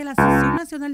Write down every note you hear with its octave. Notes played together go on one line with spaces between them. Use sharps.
C#2